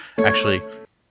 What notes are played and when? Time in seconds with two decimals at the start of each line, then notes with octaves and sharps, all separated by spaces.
0.18 A3 C#5